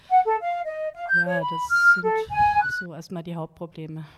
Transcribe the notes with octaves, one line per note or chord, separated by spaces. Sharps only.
F#5
A4
F5
D#5
F5
G6
C#5
B5
F6
A4
G#5
F#6